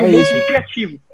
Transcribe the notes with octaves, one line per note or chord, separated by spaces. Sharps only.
C#5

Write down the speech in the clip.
um é monte de criativo.